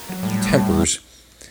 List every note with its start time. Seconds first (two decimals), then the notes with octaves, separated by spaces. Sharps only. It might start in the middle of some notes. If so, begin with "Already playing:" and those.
Already playing: A#3
0.08 F#3
0.23 A2 G3